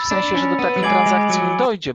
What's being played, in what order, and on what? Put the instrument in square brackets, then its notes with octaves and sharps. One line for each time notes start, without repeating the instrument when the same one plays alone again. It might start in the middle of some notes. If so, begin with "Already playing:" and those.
Already playing: [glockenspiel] B5 E6 A6
[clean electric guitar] D4
C#4
B3
F#3
[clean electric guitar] G#3 [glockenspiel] G#5 D6 G#6 D7 F#7
[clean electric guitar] G#3
F#3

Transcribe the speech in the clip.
w sensie, że do takiej transakcji nie dojdzie,